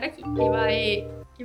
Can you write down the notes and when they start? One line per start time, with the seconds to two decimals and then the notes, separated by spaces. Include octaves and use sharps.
0.23 D#2 A#2 D4
0.36 G4 A#4 B4 D#5 A5
0.59 A#4 D#5